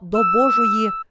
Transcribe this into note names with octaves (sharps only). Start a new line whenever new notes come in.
E6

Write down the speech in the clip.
до Божої